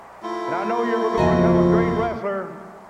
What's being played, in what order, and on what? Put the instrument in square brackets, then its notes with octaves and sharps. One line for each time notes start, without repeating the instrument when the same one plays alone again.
[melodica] A3 E4 F4
[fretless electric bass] F#1 E2 [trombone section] F3 [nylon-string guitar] F#4 D#5 G#5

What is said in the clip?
And I know you're going to become a great wrestler.